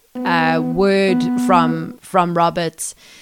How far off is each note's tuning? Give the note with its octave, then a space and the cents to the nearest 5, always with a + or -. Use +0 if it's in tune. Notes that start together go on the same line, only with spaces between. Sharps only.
B3 +25
B3 +0